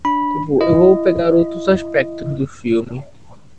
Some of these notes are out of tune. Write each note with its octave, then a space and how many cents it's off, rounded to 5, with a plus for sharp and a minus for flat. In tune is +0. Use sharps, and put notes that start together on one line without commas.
D4 +0 B5 -15
E4 +30 D#5 -5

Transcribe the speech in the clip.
Tipo, eu vou pegar outros aspectos do filme,